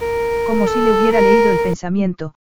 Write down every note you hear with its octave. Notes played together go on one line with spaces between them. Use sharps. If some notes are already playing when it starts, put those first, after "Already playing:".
Already playing: A#4
A4
A#4